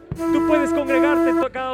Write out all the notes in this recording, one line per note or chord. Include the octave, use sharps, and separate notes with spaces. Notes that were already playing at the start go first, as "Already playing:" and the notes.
E4
E4